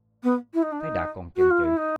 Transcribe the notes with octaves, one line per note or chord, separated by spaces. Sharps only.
B3
E4
D#4
D4
D#4
F#4
F4
E4
D#4